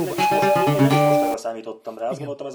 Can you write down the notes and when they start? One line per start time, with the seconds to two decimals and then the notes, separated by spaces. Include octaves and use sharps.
0.18 F#3 G#5
0.31 G3
0.42 G3
0.55 F3
0.67 D3
0.79 C#3
0.91 D3 G5